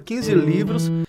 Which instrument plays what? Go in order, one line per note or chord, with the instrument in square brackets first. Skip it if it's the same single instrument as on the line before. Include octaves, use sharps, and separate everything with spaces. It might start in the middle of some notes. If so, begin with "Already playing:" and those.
[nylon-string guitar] D3 D#3
E3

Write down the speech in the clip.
15 livros